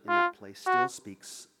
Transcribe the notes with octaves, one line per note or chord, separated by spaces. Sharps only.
F4
F#4